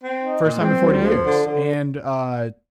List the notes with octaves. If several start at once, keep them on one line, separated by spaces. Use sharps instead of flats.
C4
D#4
A#2
C4
D2
F3
D3
D3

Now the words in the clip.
First time in 40 Mhm. years. And uh,